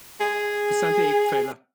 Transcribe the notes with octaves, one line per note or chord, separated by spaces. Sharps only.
G#4